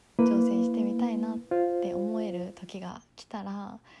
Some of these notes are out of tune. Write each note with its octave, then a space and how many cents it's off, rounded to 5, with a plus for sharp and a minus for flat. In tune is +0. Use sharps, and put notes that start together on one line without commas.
A#3 +0 E4 +5 B4 +15
F4 +0 C5 +0